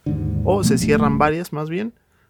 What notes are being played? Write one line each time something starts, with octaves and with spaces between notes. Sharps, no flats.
D#2 G#2 D3
B2 F3 A3 B3
D1 G2 A3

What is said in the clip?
O se cierran varias más bien.